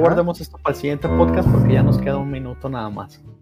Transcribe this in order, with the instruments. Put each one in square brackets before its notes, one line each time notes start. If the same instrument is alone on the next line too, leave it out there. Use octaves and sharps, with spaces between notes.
[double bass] E2
[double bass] C2 [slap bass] A#2 C#3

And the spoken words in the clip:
guardemos esto para el siguiente podcast porque ya nos queda un minuto nada más.